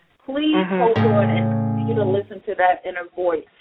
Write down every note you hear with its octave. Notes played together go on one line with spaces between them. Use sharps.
A2 C#3